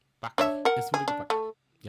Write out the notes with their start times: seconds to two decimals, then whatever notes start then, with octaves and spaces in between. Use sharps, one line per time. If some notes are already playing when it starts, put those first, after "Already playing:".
0.38 D4 C#5 E5
0.65 A#4 F#5
0.94 G#4
1.08 D4
1.30 A3